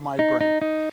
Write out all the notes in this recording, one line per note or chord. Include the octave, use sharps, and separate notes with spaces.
D#4
D#4
D#4